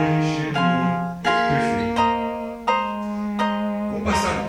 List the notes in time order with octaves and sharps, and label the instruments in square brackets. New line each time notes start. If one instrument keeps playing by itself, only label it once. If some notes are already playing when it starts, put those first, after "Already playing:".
Already playing: [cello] D#3 [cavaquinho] G#4 F5 G#5 C6
[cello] F3 [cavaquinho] G#4 F5 G#5 C6
[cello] A#3 [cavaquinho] G#4 F5 G#5 C6
[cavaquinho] C5 D#5 A#5 D#6
[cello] G#3 [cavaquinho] C5 D#5 A#5 D#6
[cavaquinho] C5 D#5 A#5 D#6
C5 D#5 A#5 D#6